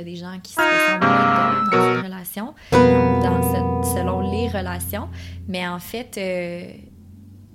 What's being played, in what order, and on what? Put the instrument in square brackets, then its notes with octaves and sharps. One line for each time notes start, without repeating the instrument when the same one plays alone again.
[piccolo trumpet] D#4 [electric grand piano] F4 F6 G#6
[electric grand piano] G2 C3 G#3 [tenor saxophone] A#3 [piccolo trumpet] E6
[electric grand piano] B2 A#4 C#7 [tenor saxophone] F#3
[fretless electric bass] F2 B2 G3 [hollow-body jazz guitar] A#3 B3 B4